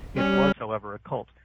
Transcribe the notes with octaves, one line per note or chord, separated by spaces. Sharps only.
G3 C#4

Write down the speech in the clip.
It was, however, a cult.